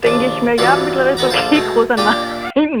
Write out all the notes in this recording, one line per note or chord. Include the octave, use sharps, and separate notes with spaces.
A#1 D#2 D4
G2 E3 F#3 G3 B3 F4
D2 B3 B4 A#5
A#1 D3 F4 C5
B2 G#3 A3
A#2 D4 G4 G5